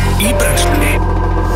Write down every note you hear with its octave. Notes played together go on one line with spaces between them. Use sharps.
G2 D3 G#3 D#4 G4 D5
C5
F4
D4